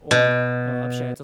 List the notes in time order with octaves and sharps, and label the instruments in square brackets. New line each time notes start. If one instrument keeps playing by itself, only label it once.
[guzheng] B2